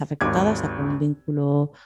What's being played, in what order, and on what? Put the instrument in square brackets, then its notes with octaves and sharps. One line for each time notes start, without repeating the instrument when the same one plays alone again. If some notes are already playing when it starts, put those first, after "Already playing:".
[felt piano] G#1 D#2 D6 G#6